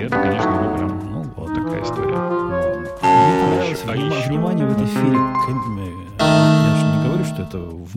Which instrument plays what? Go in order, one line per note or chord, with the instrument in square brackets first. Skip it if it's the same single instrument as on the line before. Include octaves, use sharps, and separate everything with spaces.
[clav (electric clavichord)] G2 B3 [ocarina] C#4
[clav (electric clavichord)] A2 F#3 [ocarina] D#4
[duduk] D#4
E3
A#2
G4
F3
F4
C#5
[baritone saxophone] F#2 [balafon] A5
[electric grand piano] G4
D#5
A3
G#3
C3
C6
C6
[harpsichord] D#3 A3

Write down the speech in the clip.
это, конечно, ну прям ну, ладно. такая история. Ладно. А мне понравилось а еще, внима- а еще, внимание в этой эфире. Э, я, я же не говорю, что это в